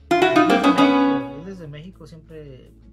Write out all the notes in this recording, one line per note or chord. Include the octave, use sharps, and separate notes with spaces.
F4
E4 F#4
D#4 F4
A#3 C4
B3 C#4
B3 C#4